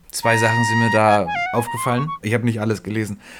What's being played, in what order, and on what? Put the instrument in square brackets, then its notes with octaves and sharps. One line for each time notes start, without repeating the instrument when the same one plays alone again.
[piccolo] A#5
G#5
G#5
F5
F#5
G#5
A#5
C6
C#6
C#6
C#6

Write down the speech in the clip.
Zwei Sachen sind mir da aufgefallen. Ich habe nicht alles gelesen,